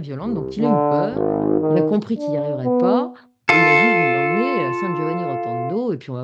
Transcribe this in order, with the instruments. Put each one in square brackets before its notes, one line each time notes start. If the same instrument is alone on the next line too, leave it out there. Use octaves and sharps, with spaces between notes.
[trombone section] C2
D3
G#1
D#3
[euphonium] D4
B3
[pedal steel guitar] F4 A4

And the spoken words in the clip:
violente donc il a eu peur. Il a compris qu'il y arriverait pas et il a dit: «Je vais l'emmener à San Giovanni Rotondo et puis on va